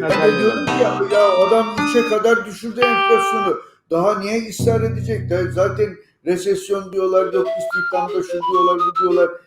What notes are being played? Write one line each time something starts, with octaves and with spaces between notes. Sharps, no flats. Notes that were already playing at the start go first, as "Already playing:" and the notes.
C4 B4 A5 D#6 G6
C2 A3 B3 D#4
E5 A#5 B5 D6
D4 D#6
G4
F#2 B2
A4
B4
E5
F6
G#5
G#4
C5
B5
C#6
D#6
E6
G4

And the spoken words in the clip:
Ben Ben de diyordum ki ya, ya adam 3'e kadar düşürdü enflasyonu. Daha niye ısrar edecek? De zaten resesyon diyorlar, yok istihdamda şu diyorlar, bu diyorlar.